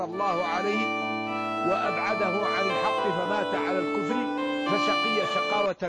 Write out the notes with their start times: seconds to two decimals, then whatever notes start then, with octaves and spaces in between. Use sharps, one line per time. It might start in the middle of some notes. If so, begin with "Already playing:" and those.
Already playing: A2
0.16 D4 D5
0.44 A2
0.73 A2
1.01 A2
1.28 B3 E5
1.57 A2
1.85 A3 D5
2.13 A3
2.41 A3 D5
2.69 C4 C5
2.98 G4 B4
3.25 D4
3.53 D4 A4
3.82 D4
4.09 C4 B4
4.38 C4 C5
4.66 F3 D5
4.94 D3
5.22 A3 D5
5.51 C4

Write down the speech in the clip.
الله عليه وأبعده عن الحق فمات على الكفر فشقي شقاوة